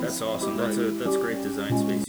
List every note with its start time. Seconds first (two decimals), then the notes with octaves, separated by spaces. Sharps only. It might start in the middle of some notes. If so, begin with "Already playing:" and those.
Already playing: F3 C4 E4
0.40 G#3 E4 G4
1.06 G3 C#4 G4
1.70 A#2 G#3 C#4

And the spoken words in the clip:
that's awesome. That's Right. a that's great design space.